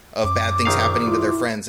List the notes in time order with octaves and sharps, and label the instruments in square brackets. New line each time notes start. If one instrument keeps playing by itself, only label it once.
[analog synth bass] F#2 [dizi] D6
[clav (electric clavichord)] A#1 D#3 F5
[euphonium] E4 [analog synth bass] F4